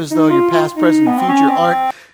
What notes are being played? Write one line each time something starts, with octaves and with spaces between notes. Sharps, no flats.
D#4
F4
F4
D#4
B3
C4
C#4
C4